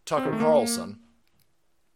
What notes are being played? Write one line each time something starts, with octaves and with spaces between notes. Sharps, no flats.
C4
D#3
A3
A#3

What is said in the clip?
Tucker Carlson